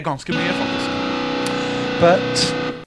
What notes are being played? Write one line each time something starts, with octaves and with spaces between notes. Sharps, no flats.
B3 C#4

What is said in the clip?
ganske mye, faktisk. But